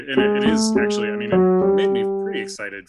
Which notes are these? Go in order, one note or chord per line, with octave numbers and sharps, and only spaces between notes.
G#3
A3
G#3
F#3
G3